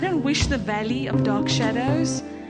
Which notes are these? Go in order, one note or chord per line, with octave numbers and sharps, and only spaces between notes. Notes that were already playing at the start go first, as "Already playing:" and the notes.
Already playing: C3 D#3
A#3
F#3
A#3
C3
C#3 C4
D#4
C#3
C4
C3 C4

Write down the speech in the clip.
don't wish the valley of dark shadows